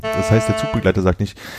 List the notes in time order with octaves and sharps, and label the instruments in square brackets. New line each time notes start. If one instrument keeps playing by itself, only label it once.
[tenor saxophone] A3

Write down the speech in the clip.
Das heißt, der Zugbegleiter sagt nicht,